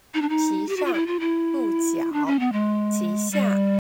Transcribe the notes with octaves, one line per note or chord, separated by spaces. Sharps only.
D#4
D4
D#4
G4
F#4
F4
E4
F4
E4
D4
C#4
B3
G#3
G3